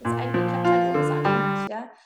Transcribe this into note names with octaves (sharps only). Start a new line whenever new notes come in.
A#2
F3
F4
D3
G3